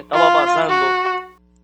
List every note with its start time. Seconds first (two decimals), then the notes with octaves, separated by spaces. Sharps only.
0.13 F4
0.69 F#4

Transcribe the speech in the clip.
estaba pasando.